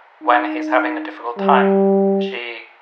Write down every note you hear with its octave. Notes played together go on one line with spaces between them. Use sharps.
D#4
G3